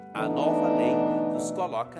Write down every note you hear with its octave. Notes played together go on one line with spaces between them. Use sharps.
D3 E3 A3 B3 D4 D#4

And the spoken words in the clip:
a nova lei, vos coloca